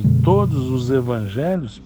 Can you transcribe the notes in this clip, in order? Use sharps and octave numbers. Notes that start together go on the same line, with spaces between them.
F#2 B2 D3 G#3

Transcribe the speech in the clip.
em todos os evangelhos,